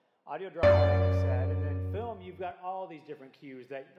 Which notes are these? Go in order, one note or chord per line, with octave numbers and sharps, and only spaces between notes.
F#2 D5